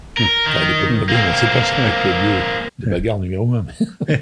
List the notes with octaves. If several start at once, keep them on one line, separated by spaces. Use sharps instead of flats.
A#4
D#3
A#3 C4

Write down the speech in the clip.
Hmm. Enfin, à l'époque Hmm. moderne, on ne sait pas, c'est peut-être le lieu de bagarre numéro un.